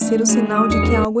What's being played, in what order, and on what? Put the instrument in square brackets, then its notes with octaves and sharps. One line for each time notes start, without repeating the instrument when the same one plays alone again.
[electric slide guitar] A3 [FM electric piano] D4
[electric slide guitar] G#3 F#4 G#4
[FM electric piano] D#6
E2 D4 C#7
[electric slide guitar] C4 A#4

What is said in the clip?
ser o sinal de que há algo